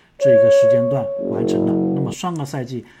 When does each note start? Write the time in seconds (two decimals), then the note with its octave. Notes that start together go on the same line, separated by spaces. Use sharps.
0.21 C#5
1.19 F#1